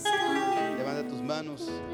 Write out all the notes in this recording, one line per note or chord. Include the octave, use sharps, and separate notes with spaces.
G#4
G4
G#4
C#4
G4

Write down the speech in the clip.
Levanta tus manos.